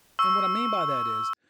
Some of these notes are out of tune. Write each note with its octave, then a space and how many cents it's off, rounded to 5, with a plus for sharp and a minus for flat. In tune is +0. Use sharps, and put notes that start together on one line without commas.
C#6 -10 E6 +0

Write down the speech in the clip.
And what I mean by that is,